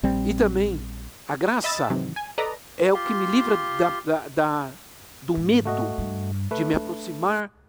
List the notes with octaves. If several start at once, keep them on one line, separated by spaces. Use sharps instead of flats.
A#1 G3 C4
D#5 E5 B5 E6 A6
G#2 C3 D#3 E3 F#3
G#5
A4 B4 D5 D#5 A#5
F4 G4 C6
G#2
A3 F#4 D#5
G2
A3 B4
D4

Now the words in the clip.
E também a graça é o que me livra da, da, da do medo de me aproximar